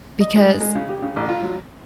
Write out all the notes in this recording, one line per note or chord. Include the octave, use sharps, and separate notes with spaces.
D#5
G#3
G#3
C#3
G4
C#3
A1
F4
F#3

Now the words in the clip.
Because